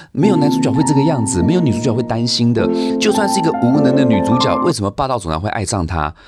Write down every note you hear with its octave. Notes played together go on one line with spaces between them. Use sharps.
C3 F3 A#3 F4 A5
A5
A#5
F3 A#3 D#4
F3 A3 C4
G5
A5
F5
F3 A3 C4 D5
C5
A5
D6
C6
D6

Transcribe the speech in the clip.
没有男主角会这个样子，没有女主角会担心的。就算是一个无能的女主角，为什么霸道总裁会爱上她？